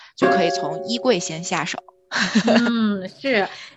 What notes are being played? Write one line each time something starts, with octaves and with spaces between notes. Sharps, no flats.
F#4 G4 C#5 F5